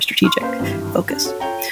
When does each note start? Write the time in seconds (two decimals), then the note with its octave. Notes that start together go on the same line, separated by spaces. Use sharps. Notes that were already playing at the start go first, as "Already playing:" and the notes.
0.24 C6 C#6 F6
0.40 A#3 C#4 B4 C5 F5
0.59 G#1 G2 E3 G4
1.10 D4 G4
1.25 F#4 A4 C#5
1.40 F4 A4 C#5 G5 A#5